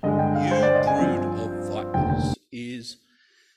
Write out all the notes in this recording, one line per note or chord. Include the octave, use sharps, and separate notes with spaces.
G2 D3 G#3 D#5
G5
F5
C5
D5
D#5
G#5
G2 F3 C4
F1 D#2 D3 G5
G5